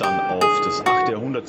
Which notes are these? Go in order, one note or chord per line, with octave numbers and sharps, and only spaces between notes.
G4
G#4
F#4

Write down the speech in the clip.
dann auf das 8. Jahrhundert